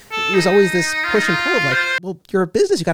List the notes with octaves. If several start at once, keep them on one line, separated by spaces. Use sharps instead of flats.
A4
D#4
F4
D#4
F4
C5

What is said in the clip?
it was always this push and pull of like, well, you're a business, you got